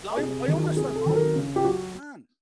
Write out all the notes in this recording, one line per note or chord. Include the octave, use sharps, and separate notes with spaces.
C3 G#4
D#3 F#3
C3 G#4
A4
D#3 F#3 A4
A#4
C#3
G4
F#3 F#4